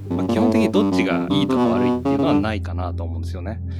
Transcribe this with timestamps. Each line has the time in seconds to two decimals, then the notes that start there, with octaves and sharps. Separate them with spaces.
0.10 F2
0.16 F#2
0.28 A#2
0.35 A2
0.54 A2
0.73 G2
0.91 F#2
1.10 F2
1.30 G2
1.49 C3
1.57 B2
1.65 A#2
1.74 B2
2.05 C#3
2.18 C#3
2.24 D3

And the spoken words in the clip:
まあ、基本的にどっちがいいとか悪いっていうのはないかなと思うんですよね。